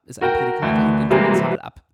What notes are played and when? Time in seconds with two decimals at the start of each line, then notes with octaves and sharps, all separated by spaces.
0.21 F#4 A#4 G5
0.62 D2 E3
1.11 C3 E3 G3 G#3 A#3 C4
1.34 E3 F#3